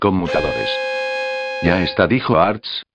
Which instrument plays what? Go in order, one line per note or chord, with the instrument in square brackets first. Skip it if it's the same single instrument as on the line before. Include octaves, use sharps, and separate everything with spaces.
[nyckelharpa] C5 G#5